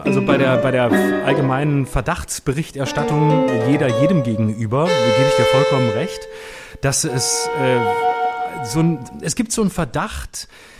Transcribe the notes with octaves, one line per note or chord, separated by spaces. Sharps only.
G3 D#7
B1 F3 D4 C#6
D5
G2 G3 F#4 D#5 G#6 A#6
E4 G4 B4 C5
D4
A#3
A4
C4
D#5
E2
A#2
C#5
A4 C5
A#4 F#5